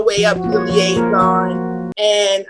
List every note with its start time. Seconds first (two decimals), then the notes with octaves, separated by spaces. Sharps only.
0.18 F3 F#4
0.36 F#4
0.44 A#3 F4
0.52 C#5
0.70 F3 C#5
0.96 A#3 F4 A#4
1.22 F3 F#4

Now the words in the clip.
way up to the liaison. And